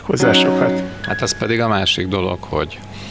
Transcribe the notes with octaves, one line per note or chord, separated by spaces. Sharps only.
F#3 C#4 D#4 F#6
G#6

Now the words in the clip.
hozzá sokat? Hát ez pedig a másik dolog, hogy